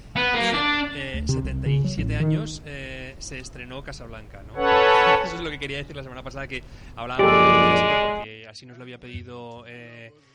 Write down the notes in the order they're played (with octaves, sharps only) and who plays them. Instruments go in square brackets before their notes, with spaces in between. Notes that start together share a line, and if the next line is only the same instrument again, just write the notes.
[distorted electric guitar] B3
A#3
D4
[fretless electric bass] D2
C3
C2
C#3
F#3
A1
D#3
[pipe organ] C#4 A4 B4 C#5 F#5
[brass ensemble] A#1 F#2 [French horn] G#3 [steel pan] G4 A4 [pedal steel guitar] D5